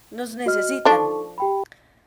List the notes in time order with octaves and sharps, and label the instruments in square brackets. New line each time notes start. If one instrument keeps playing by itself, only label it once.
[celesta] F#4 D#5 F6
[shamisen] F3 D4 [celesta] D#4 A4 C#6
[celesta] G4 G5 B5